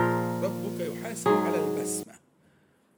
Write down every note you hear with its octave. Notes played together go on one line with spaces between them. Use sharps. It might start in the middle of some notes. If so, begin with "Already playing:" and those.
Already playing: A#2 F3 G#4 A#4
G#2 F#3 G#4